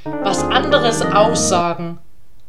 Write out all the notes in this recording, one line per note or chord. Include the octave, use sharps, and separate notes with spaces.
D3 D#4
D4
C4
F4
D2 G#4
G3
D#3 D5
D4
F2 D#5
A#3
G#2